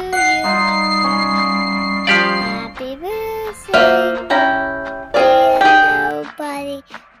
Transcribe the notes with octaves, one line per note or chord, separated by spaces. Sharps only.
F#5 C7
G3 D#4 F4 D#5
C#4
F3 G3 G4 D5 F5
A#3 F4 C5 E5
C#4 E4 G4 A#5
C4 G#4 A#4 D5
G4 G#4